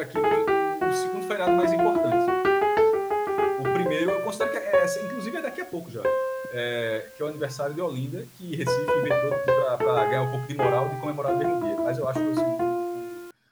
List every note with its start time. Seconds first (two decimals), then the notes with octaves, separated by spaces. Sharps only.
0.15 A4
0.24 G#4
0.31 A4
0.47 G4
0.81 F#4
1.47 F4
1.63 E4
1.79 F4
1.95 E4
2.12 F4
2.28 F#4
2.45 G4
2.61 G#4
2.77 A4
2.93 G4
3.10 G#4
3.27 G4
3.38 G#4
3.42 G4
3.65 G4
3.86 C5
4.08 D5
4.40 C#5
4.73 C#5
6.05 C5
8.67 B4
8.88 B4
9.10 D5
9.31 C#5
9.48 C5
9.80 A4
9.97 G#4
10.59 G#4
10.62 G4
11.28 F4
11.44 F4
11.61 E4
11.78 E4
12.15 D#4
12.37 E4
12.59 F4